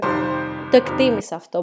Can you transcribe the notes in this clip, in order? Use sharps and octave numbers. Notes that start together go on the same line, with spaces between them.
F2 C3 D#3 G3 C5 C6
F2 C3 D#3 G3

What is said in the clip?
το εκτίμησα αυτό.